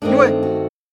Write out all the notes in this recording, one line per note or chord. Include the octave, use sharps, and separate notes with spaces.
G2 D#3 A3 C4 D4
F#4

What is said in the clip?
因为